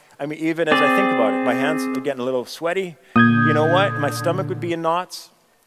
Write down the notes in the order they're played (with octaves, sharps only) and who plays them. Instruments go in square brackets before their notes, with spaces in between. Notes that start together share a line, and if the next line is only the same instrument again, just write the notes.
[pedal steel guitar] C4 G#4 D5
[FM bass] A#2 [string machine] D3 [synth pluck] A#3 [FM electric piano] D#6 G6 G#6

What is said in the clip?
I mean, even as I think about it, my hands are getting a little sweaty. You know what? My stomach would be in knots.